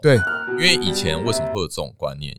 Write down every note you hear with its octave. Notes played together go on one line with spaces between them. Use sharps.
F#6
A#3 F6
B2
B2
G3
A#3
C3